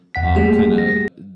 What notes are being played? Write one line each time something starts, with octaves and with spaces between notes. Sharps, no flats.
E2 F#5 B6
G3 A3 A#3 G4 G#4
A#6